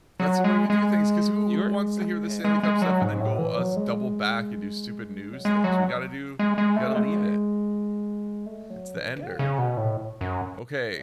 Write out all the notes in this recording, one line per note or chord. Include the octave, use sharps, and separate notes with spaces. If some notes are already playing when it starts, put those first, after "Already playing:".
F#3
G#3
G#3
G#3
G#3
F#3
G#2
A2
E3
F#3
G#3
F#3
G#3
F#3
G#3
G#3
A3
G#3
A3
F#3
E3
C#3
C#3
B2
A2
F#2